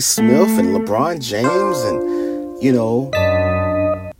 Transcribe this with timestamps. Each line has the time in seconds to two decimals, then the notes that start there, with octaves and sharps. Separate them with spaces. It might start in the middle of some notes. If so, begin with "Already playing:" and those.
0.18 A3
1.44 D4 F4 C5
3.13 F#2 D4 D#5 A5 B6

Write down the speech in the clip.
Smith and LeBron James and you know